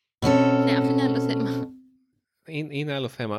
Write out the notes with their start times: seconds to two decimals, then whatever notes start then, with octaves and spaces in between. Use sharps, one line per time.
0.22 B2 C4 C#4 A4